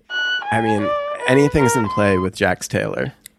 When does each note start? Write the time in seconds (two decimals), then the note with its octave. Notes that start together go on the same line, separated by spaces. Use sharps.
0.11 F#6
0.45 G#5
0.81 D5
1.21 B4
1.58 A#4
1.87 C6